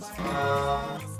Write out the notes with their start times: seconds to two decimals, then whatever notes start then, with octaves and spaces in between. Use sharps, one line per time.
0.18 F2
0.24 A2
0.30 C#3